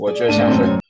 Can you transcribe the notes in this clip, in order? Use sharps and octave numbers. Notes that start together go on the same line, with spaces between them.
G#4 D5
G#2 A3 A#3 D4 D#7
F#2 C4
D2 B2 C#5